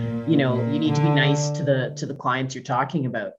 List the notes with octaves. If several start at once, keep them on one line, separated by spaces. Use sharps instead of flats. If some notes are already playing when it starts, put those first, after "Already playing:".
Already playing: A#2
A#2
D3